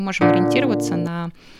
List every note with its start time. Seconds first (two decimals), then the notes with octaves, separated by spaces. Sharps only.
0.21 A#2 D3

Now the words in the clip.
можем ориентироваться на